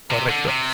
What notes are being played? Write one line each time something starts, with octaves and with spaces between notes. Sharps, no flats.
C3
D3
C3